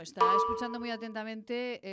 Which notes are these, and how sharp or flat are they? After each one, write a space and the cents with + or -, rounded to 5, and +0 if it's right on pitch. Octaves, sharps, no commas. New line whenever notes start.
A4 +40 B5 -20 D6 -10